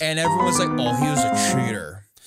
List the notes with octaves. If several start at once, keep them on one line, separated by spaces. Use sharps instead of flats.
G2 A#5
B3 B5
D#3 D6
B3
C4 G#5
C4 G5
C4 F5
G#2
F#3